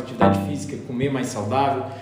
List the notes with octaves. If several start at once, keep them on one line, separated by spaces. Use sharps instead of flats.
G2 E3 A3